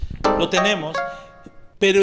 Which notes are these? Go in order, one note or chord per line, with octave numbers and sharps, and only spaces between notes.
G#2 G3 C4 D#4 A4 D5
C#5 D#5 E5 G5
C#5 F5